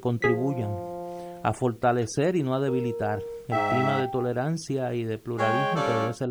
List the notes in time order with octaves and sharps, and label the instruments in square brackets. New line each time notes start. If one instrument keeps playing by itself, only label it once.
[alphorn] F3 [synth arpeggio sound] G#4 B6
[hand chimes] A#4
[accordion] G#2 E5 [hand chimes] G5
[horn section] G#3 C#5 G5
G3 C#4 F4 A4 C#5 D5